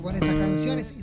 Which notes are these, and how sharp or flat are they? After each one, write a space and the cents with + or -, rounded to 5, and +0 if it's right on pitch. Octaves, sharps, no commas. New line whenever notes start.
D#3 -25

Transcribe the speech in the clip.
con estas canciones. Y